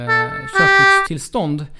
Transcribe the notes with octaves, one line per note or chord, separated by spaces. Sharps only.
A4
G4